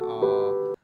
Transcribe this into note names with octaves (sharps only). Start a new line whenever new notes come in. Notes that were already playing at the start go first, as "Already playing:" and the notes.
Already playing: F#4 A4
G4 B4